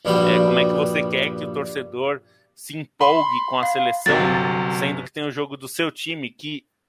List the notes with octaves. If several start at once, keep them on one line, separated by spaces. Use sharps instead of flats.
A#1 G2 G3 B3 F#4 G5
B5 C6
F5
G1 C3 F#3 A6